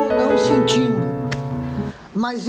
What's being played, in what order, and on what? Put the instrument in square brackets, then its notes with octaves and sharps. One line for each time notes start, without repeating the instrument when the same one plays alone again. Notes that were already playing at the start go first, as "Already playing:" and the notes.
Already playing: [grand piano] A3 A4 C#5
B4 D#5
A3
G#4 B4
B2 B4
A4
C#3 A4
C#3
C#3
E2
G#3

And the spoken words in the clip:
ou não sentindo. Mas